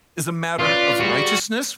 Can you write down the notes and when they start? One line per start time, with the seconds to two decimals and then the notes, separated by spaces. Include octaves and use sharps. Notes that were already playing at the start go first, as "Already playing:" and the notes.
0.59 C#4 F4 B4 D5
1.00 G3 F#4 G#4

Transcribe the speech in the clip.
is a matter of righteousness,